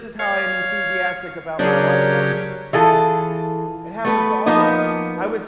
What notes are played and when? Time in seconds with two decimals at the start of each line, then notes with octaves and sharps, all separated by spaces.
0.19 C#5 F5
1.59 C#3 F#3 D4 G4 G#4 A#4 C#5
2.73 E3 F4 G#4 A4
4.05 A3 B3 B4
4.46 F3 A#3 B3 D#4